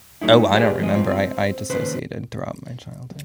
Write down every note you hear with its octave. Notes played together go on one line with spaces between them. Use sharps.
F#3 A3 D#4 E4
G4 G#4 B4 D5 D#5 F5
F3 G#3 D#5
G2 C4 F4
C4
D#2 C#3 B4 C5